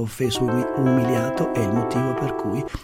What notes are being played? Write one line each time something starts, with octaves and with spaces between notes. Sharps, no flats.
G4
D#4 F#4
A4 C5
E4
F#4
C4 E4
F#4
C4 E4
D#4 F#4
E4 G4
F#4 A4
E4 G4
F#4 A4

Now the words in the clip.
offeso o umi- umiliato. È il motivo per cui